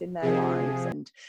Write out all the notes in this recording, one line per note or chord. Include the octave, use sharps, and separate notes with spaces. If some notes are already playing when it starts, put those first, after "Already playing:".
C3 F3 G#4